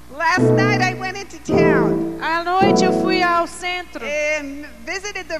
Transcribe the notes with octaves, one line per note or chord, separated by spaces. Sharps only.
B2 A3 D#4
A1 A2 E3 G3 D#4
A1 A2 F#3 B3 E4